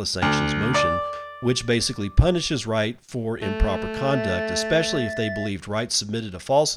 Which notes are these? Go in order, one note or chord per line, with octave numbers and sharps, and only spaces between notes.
D2
D5
A3
E5 A6